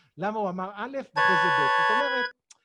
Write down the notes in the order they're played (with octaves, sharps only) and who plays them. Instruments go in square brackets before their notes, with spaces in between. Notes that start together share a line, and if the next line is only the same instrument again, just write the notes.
[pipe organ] B4 G#6 [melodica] C#5 A5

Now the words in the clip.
למה הוא אמר א' ואחרי זה ב'. זאת אומרת,